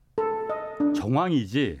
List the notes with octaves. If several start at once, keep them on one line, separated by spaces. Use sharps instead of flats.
A4
D#5
D4